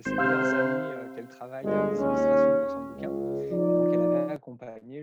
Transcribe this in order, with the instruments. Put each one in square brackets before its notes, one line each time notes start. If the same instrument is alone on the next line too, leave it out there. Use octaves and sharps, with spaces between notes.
[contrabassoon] G#1 [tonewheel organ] C5
[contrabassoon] C3 [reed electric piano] F5 E6 F6
[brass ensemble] G1 G2 G#3
D#2 C#4
C#2
F3 D#4 D5